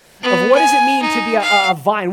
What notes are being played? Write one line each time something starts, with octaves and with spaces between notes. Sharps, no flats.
B3
G#5
D#4
F5